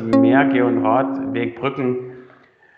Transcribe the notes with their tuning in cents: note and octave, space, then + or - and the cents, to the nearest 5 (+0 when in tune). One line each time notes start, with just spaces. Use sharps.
C#4 -35